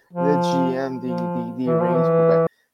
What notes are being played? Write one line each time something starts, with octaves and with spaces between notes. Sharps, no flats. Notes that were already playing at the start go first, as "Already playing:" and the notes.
F3
F3
E3
F3
E3